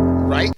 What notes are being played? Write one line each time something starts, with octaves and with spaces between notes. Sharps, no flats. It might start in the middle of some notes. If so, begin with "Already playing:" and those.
Already playing: F1 F2 C3